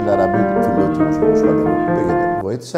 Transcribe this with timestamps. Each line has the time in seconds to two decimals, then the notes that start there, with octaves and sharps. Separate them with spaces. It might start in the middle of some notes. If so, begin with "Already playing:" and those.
Already playing: F4
0.12 F4
0.34 G3
0.56 A#3
0.77 D#3
1.00 D#4
1.22 A3
1.43 D#3
1.66 F4
1.88 F3
2.09 F4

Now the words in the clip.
Λαραμπή φιλότιμος όπως πάντα που πήγαινε, βοήθησε,